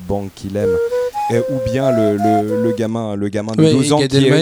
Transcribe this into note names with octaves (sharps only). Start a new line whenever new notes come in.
A#4
B4
G#5
C5
E5
F5
B4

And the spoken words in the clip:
banque qu'il aime, ou bien le, le, le, gamin, le gamin de 12 ans qui est,